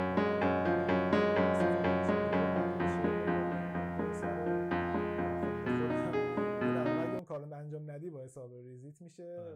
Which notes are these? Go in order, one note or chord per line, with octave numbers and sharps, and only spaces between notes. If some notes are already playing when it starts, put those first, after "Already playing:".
Already playing: F#2
G#3
F#2
F3
F#2
G#3
F#2
F3
F#2
G#3
F#2
F3
F2
G#3
F2
F3
F2
G#3
F2
F3
F2
G#3
F2
G#3
B2
D#4
G#4
G#3
B2
D#4